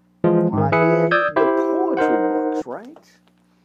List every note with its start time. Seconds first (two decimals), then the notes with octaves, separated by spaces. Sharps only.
0.24 E3 F3 G#3 F4
0.53 G#2 D#3
0.72 E3 G#4 B4 E5 C#7
1.11 D5 D#6 E6 G6 G#6
1.36 E4 G4 C5
1.97 D#4 A#4 C5 F#5